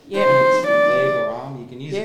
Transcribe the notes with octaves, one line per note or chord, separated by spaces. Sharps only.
C5
D5